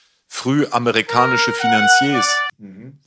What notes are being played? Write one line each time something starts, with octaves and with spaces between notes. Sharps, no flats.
A#4
F#5
D5